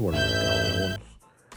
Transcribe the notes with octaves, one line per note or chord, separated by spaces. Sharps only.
A1 G2 E5 G6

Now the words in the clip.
o al mercado de bonos.